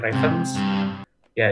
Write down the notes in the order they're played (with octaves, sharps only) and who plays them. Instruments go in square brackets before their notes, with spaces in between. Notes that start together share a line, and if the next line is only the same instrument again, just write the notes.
[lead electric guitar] G#2 [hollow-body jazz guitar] C3
[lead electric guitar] G2